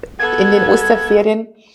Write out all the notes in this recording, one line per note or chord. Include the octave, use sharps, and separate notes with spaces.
B3 A4 G#6